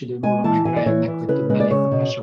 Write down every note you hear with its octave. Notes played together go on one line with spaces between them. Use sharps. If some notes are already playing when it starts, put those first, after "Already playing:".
G#3 G#5
E3 A5
E3 G#5
D5
E3 C#5
E3
C#3 B4
G#3 B4
D5
C#3 C#5
B2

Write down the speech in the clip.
idő múlva meg rájönnek, hogy több mellékhatása